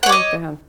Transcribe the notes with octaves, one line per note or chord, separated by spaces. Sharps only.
C#5 D#5 F#5 D6